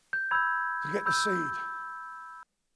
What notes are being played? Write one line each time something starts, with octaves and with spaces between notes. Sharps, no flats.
G6
B5 E6 G6 G#6
B5 E6 G6